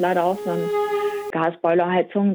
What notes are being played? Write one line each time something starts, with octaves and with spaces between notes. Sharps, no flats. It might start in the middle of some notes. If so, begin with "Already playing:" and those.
G#4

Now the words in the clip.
leider auch so eine Gasboilerheizung.